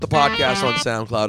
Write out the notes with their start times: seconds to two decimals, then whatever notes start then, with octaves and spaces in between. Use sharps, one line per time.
0.15 A3
0.34 A#4
0.48 G3
0.66 D4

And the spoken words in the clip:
the podcast on SoundCloud,